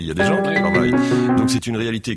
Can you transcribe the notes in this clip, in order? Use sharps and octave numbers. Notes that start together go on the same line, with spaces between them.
G3 G#6
G3
G3 B6
B2 B6
C#4
B2
C4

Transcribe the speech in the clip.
Il y a des gens qui ouais. travaillent. Donc c'est une réalité.